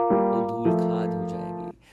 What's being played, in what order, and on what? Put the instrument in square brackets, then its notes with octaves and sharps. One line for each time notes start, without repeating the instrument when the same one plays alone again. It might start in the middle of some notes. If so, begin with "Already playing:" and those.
Already playing: [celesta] F4 A#4 F5 A#5 D6
[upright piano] G3 A#3
F3 A3